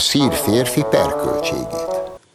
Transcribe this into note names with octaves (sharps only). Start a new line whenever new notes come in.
C#3
E3
D3
C#3
B2
A2
C#3
D3
D3
E3
E3
F#3